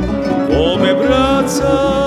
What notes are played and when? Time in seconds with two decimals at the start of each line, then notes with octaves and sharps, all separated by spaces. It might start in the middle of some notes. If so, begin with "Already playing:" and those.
0.07 C#3 G#3 C#4 E4 G#4
0.30 F#4
0.73 C#3 G#3 C#4 E4 G#4
1.39 C#3 E3 B3 D4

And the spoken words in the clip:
Kome braca